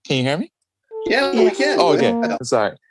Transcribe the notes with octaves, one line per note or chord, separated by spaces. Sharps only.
A4
F#4
G4
A#3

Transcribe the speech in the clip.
Can you hear me? Yeah, we can. Oh, okay. Sorry.